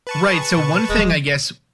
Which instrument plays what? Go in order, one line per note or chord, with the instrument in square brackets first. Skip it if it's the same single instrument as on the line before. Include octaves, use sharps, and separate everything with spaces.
[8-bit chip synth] B4 A5 C#6
[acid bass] G#4
B2
[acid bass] D#1 [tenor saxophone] G#3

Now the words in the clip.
Right. So one thing I guess